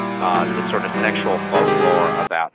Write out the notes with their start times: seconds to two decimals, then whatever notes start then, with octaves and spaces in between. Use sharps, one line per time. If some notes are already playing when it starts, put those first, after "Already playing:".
Already playing: A#2 G3 E4
0.34 C2 A#2 F#3 A3
0.94 G#2 E3 G3
1.54 E2 C3 D#3 G#3 G#4
1.68 G4
1.81 G#4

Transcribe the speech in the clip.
uh, the sort of sexual folklore about